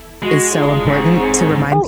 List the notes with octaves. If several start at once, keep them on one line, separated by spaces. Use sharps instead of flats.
G#3 F#4 D#5
D4 D#4 F4
G#2 C4 G#4 C#5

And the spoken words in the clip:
is so important to remind Oh.